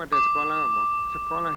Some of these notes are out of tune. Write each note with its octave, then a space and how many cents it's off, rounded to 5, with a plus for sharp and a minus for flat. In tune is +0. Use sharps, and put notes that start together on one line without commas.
D6 +5